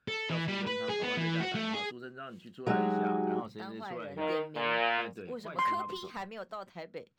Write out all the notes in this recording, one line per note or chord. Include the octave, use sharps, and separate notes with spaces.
A4
E3
G3
B4
G#4
B3
E3
F#4
A3
G#4
F#3 G#3 D#4 F#4 G4
D#3
A#2
C6